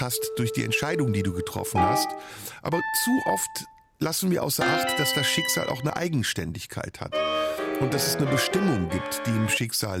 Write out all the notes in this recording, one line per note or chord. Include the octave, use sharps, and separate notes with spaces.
A4
D#4 G4 G#5
A5
C4 F4
B5
D#2 C#5 D#5
G#2 D#3 F#3 E4 G4 C#5
E2 C#3 E3
D#4 F4 F#4 C5 D5
D#2 G#2 F3 B3 G4
D3 A3 C#4 C#5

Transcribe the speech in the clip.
hast durch die Entscheidung, die du getroffen hast. Aber zu oft lassen wir außer Acht, dass das Schicksal auch eine Eigenständigkeit hat. Und dass es eine Bestimmung gibt, die im Schicksal